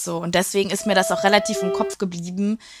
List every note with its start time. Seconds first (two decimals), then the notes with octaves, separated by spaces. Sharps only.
0.81 E5
1.54 G4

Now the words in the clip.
So. Und deswegen ist mir das auch relativ im Kopf geblieben,